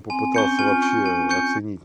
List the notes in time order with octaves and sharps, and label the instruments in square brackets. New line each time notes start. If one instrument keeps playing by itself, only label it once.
[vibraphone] C4 [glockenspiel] G#5
[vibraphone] C#4 [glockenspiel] C#6 G6 C#7
[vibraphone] F4 [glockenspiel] G#5
[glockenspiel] C#6 G6 C#7
G#5
C#6 G6 C#7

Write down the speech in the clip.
попытался вообще оценить,